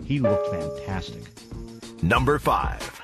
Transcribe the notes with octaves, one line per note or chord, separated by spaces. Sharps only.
G#4 D5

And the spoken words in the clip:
He looked fantastic. Number five.